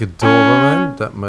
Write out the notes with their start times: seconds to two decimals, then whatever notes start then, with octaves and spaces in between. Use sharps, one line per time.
0.22 C#4